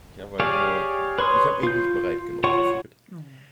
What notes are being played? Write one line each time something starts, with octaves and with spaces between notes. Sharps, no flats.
G4 G#4 C#5 D5 F5
B4 C#5 C6 D#6
F4 G6
F4 C#5 F#5 C#6